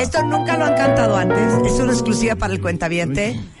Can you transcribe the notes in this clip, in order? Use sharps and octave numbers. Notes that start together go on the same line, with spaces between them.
A#2 A#5
G5
B3
E5
A#1 C#5
F#3
A#4
B2 B4
A#3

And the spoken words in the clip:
esto nunca lo han cantado antes. Es una exclusiva para el cuentaviente.